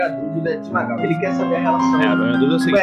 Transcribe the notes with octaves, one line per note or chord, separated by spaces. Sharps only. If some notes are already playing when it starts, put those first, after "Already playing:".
Already playing: C#4 E5
G#3
G#3
A#2
F3 F5
C4 C#5
C5
C4 C#5
A#5
C4 C6
G6
F3 F6
C4 G6
F3 G#6